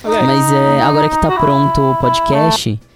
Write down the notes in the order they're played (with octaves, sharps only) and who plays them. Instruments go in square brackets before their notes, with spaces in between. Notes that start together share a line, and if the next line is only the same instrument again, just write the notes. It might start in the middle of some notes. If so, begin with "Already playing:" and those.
[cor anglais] D#4
F#4
E4
E4
A3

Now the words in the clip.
Mas é, agora que tá pronto o podcast,